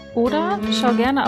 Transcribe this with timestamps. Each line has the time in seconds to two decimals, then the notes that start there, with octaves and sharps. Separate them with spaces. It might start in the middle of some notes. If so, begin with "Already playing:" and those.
0.26 G#3
0.59 A3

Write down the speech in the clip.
oder schau gerne